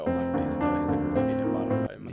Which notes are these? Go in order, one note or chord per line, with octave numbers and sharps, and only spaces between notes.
F1 C4
D#2 D3 A3 D4
F1 D4
D#2 D3 A3 D4
A2 C4
F3 A#3 D#4 A#4
A2 C4